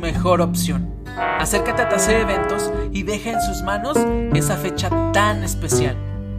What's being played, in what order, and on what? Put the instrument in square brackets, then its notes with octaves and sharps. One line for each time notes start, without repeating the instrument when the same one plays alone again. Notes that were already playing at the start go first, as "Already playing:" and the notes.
[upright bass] G#1 F3
[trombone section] D#3 E3 F#3 [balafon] F5
[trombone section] C#3 E4 [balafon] A#4
[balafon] F#3 G4
[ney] G#4 [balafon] D5 G5
[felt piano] F5
A#3
D3
E4
B2